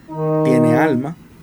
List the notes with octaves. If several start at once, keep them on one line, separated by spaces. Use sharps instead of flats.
D#3 D#4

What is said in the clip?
tiene alma,